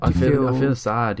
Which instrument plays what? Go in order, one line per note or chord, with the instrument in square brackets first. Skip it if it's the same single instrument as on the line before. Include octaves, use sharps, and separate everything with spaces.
[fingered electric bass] E2
F2
C#3
C3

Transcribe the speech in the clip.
Do I you feel, I feel sad.